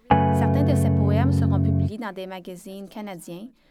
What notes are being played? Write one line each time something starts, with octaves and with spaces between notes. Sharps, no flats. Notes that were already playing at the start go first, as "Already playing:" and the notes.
F#2 C#3 A3 B4 G#5